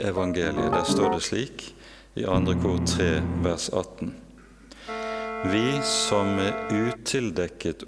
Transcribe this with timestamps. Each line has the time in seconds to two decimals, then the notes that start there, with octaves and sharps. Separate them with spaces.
0.17 D#5
0.43 G2
0.56 F#1 F4 G4 C#6
0.72 G#4 C#5 G#5 A5 D#6
0.87 D3 G3 A3 C#4 G4
1.02 F#4 A4 C5 F#5 A#5
2.34 F2 B2
4.88 A3 E5 F5